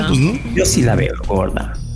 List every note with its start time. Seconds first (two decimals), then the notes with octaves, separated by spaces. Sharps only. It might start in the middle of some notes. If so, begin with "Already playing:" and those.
0.06 F1
0.17 D#3
0.33 C#3
0.45 A#3
0.58 G2
0.73 A#2
0.88 C3